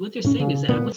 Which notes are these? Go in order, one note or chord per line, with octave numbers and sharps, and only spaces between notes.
A2 C#4
C#3
A#2 B3